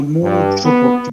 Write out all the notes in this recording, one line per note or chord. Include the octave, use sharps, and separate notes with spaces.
G2
B3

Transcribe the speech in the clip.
mucho porque